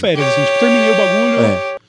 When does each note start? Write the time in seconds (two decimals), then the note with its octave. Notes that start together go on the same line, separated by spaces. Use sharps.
0.15 G4 C#5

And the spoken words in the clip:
férias, assim. Tipo, terminei o bagulho. É.